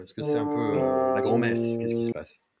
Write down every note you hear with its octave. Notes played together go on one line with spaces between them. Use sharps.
D3
C3
A#2
A#2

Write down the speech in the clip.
Est-ce que c'est un peu la grand-messe? Qu'est-ce qui se passe?